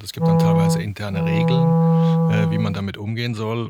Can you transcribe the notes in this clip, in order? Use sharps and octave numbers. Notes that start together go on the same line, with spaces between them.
E3
E3